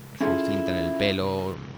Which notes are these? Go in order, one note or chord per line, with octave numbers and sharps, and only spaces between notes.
C#4 E4 F4 G#4 A4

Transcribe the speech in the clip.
su cinta en el pelo,